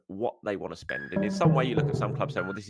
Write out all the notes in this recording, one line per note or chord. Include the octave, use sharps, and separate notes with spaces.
G#6
G3
D#3
D3
C3
F6